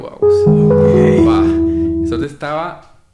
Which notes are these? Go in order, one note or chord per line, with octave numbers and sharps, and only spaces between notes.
F#2 G#4
D#3 G#3
F#2 B4
D#3 G#3 F#4
D#2 E4